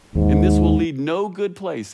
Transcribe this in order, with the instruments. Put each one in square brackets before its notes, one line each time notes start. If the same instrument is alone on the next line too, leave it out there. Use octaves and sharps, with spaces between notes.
[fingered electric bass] D#2 [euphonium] G#2